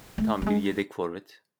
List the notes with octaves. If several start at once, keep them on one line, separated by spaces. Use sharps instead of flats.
A3
G3
G#3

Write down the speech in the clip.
tam bir yedek forvet.